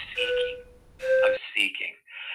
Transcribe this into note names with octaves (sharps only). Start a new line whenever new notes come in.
B4
C5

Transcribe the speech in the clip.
seeking, of seeking.